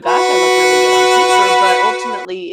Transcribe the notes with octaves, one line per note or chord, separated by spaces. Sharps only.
F#4 B4